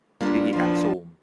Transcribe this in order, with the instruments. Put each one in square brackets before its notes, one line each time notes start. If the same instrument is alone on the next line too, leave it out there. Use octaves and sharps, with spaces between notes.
[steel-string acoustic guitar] G3 B3 D5 [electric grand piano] A#3 D4 F4
[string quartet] F3 B3 A5 [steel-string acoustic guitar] A#3 E4 C5 [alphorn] D4 [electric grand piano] F4